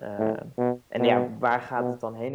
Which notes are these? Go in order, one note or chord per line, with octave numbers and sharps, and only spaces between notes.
A2
B2
B2
B2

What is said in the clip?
en ja, waar gaat het dan heen?